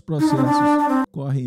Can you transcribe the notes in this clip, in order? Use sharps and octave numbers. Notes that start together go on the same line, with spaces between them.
D#4
D4
C4
D4
D4
C4